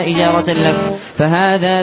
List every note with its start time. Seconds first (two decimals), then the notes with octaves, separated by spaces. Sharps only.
0.15 F#2 C#4 D#4
0.55 F2 D#3 G3 A3